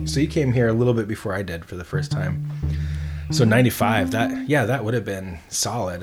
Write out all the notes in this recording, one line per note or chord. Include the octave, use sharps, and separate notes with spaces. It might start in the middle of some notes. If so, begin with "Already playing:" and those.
Already playing: D2 D3 D#3
D3
D3
D#2 D3
D#3
G3
A#3
C4
C4